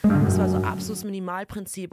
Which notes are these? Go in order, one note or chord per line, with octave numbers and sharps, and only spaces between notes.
G#3
G2
D3
A2
F#2